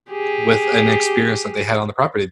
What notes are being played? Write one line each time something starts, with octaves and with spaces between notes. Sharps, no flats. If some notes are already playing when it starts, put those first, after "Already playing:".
G4 G#4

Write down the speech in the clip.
with an experience that they had on the property.